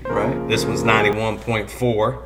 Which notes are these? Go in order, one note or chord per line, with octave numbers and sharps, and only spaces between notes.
C5
C#3 F3 A#3 A#4
C#3 F3 A#3
A#4
C3 F#3 A#3 G#4